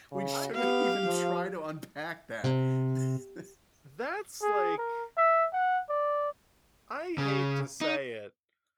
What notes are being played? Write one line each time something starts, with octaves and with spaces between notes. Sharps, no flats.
C#3
B3 G4 F5
F3
C3
G#4
A#4
E5
F#5
D5
C#3
D#4